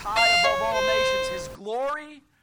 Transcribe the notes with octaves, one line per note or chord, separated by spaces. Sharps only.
F5
C#5
C5